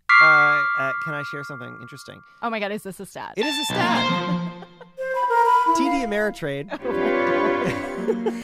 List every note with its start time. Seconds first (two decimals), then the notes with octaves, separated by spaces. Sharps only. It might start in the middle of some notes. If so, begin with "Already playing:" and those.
0.09 C#6 D6 F6 B6 C7
3.43 A5
3.70 B1
3.83 A#3
3.96 C5
4.09 F3
4.98 C5
5.15 B5
5.29 A#4
5.46 B5
5.67 E4
5.84 F5
6.80 C4 D4 F4 G4 B4 C#5
7.96 F#3 A#3